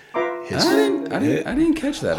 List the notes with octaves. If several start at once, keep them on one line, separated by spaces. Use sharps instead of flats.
F4 B4 E5 A#5 C6 D6
C#4 E4 F4 A#5